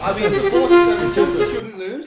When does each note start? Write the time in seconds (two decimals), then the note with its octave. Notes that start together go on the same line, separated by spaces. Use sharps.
0.21 G#4
0.32 G4
0.43 G4
0.53 F4
0.69 F4
1.17 F4
1.38 G#4